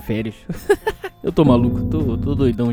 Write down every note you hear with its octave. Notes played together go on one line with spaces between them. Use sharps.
E1 F#2 A2 B3